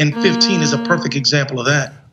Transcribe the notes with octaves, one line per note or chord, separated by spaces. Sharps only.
A#3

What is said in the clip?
And 15 is a perfect example of that.